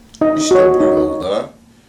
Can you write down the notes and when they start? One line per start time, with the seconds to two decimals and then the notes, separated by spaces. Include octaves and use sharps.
0.21 D#4 D#5
0.51 F#4 C#5
0.80 D#4